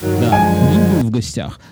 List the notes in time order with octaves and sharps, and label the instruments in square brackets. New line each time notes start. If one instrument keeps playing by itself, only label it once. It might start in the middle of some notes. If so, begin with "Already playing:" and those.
Already playing: [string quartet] G2 D#3 F#3
[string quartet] F#2 D3 F3 G#3 [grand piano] G#5